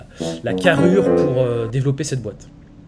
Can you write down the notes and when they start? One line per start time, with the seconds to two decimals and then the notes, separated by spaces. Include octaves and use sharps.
0.20 E2
0.48 F#2
0.64 C#4
0.77 G2 C#4
0.92 B3
1.06 F2 C4